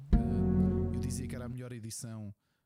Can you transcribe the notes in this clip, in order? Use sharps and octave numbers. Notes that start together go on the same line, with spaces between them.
F1 D2 F#3 A#3